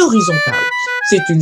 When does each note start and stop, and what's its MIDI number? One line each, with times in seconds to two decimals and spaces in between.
0.15 0.29 87
0.30 0.49 74
0.52 0.70 71
0.71 0.87 83
0.87 0.97 71
1.01 1.12 80
1.18 1.30 79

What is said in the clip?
horizontal. C'est une